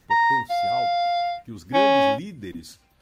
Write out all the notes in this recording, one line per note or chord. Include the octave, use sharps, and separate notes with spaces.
A#5
F5
C#4